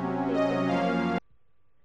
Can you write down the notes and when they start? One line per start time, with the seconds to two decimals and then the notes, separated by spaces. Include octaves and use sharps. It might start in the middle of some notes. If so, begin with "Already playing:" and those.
Already playing: C3 F#3 C#4
0.33 D#5
0.68 F#2 F3 A#3 C#4 F5